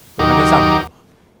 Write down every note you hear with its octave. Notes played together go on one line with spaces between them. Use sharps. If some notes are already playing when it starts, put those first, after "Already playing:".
D#2 F#3 D#4 G4 A#4 D6